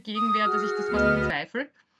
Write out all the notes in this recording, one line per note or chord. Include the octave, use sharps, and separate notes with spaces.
D#6
F#4 G#4 F6
D2 B3 D#5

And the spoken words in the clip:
Gegenwehr, dass ich das fast bezweifle.